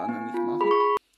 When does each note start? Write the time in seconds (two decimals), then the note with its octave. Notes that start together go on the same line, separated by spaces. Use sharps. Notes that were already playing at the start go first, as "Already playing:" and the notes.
Already playing: G#5
0.09 B3
0.34 F4
0.61 G#4 B5
0.71 C#6
0.80 B5